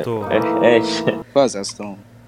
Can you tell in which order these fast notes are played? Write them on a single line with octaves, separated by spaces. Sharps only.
D#4 A#3 E3 A3